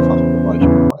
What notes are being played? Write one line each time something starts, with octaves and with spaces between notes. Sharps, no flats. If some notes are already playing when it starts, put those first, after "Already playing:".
Already playing: E2 C#3 E3 C5
E2 C#3 E3